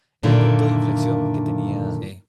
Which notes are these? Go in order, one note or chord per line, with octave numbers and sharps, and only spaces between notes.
F#2 A#2 D3 D#3 A#3 E4